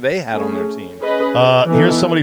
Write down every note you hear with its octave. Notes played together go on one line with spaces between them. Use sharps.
A3 C#4 G#4
C#4 G#4 B4 D#5
E3 B3 D#4 A4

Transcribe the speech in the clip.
they had on their team. Uh, here's somebody